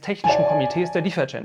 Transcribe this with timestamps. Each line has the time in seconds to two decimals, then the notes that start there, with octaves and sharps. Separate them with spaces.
0.24 G#5
0.27 A5
0.29 D5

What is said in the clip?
technischen Komitees der DeFi-Chain